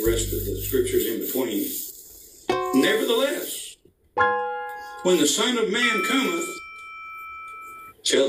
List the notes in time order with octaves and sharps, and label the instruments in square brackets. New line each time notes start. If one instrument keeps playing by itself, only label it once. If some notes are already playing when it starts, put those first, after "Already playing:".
[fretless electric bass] G1
[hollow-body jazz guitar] F#4 C5
[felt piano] B4 G#5 C6 F6 G#6
[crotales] E6 D7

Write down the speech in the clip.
the rest of the scriptures in between. Nevertheless, when the Son of Man cometh, Shall